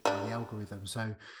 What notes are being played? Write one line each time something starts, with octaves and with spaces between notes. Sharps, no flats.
G3 D4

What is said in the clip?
yeah. by the algorithm. So